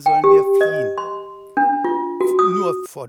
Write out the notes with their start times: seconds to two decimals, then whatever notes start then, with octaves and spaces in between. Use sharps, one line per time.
0.06 G5
0.24 G4
0.61 D#5
0.98 C6
1.57 D4
1.84 F4
2.21 F#4
2.39 D#6